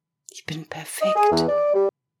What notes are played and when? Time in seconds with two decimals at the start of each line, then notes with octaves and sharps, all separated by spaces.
1.02 D#5
1.16 G#4
1.31 E2
1.48 D5
1.74 G3